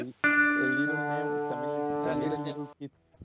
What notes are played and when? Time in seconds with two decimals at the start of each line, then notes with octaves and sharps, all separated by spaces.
0.24 D4
0.84 D3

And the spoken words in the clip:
El, el Little Nemo, también, el, Ah, el Little Little Kid.